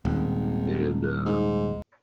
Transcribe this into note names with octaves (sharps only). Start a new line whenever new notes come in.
D#1 G#1
G#2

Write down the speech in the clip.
And uh,